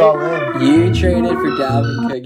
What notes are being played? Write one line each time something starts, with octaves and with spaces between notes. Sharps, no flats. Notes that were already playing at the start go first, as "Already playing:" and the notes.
F4
D5
E4
F#5
A2
E2
A#3
F#4
E6
A#2
F#6
A#3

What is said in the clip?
all in. You traded for Dalvin Cook.